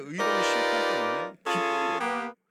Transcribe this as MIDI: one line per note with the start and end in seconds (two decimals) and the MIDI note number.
0.19 1.26 63
0.19 1.26 65
0.19 1.26 67
0.19 1.26 70
0.19 1.26 71
0.19 1.26 74
1.46 1.97 61
1.46 1.97 65
1.46 1.97 68
1.46 1.97 69
2.00 2.26 58
2.00 2.26 59
2.00 2.26 67